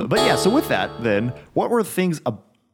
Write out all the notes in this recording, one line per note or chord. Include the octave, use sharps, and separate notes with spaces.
D2 E4 F#4 G#4 A4